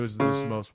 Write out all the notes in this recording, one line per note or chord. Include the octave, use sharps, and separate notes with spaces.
C#3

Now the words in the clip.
was this most